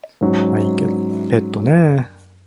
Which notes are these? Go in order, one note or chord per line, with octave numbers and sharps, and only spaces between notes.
G#2 F#3 C#4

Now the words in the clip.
まあいいけど。ペットね。